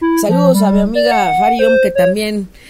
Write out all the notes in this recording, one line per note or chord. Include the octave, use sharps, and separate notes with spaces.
E4
F3
G3
D5
F#5
C5
C#5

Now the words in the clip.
Saludos a mi amiga Hariom, que también